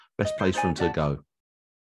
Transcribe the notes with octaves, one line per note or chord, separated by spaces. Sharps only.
D#5
C5
D#4 C5 D5 G#5
C#4 F#4 D5 A5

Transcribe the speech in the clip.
best place for them to go?